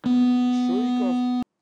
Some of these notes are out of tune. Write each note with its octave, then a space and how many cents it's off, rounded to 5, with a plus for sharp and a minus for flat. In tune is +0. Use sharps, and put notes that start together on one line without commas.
B3 +10